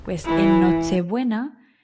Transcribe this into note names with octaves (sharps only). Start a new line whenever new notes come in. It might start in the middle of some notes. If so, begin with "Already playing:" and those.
E3 E4